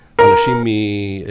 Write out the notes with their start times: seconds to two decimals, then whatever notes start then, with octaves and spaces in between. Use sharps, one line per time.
0.19 A#4